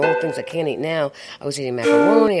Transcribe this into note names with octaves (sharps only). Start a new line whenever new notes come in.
B4 C5 A5
D4 A#4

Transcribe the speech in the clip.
All the things I can't eat now. I was eating macaroni.